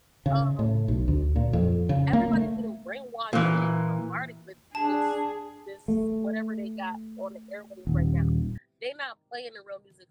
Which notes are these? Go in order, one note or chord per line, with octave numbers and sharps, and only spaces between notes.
C#3
A2
B1
D2
A#2
F2
C#3
A#3
A3
A#2 E3
D4 G#4 A5
A3
D#1